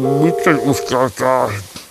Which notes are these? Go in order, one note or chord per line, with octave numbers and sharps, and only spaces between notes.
G4 G#4 A#4 F5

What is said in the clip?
miten uskaltaa